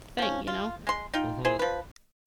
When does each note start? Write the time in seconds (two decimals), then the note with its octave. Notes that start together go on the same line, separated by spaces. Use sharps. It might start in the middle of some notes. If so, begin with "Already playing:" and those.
0.18 F3 C#4
0.47 F4
0.87 G#3 C6
1.14 D#4 F4 G5
1.45 E4 G#4 C5
1.59 F3 B4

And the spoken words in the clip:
the thing, you know. Mhm.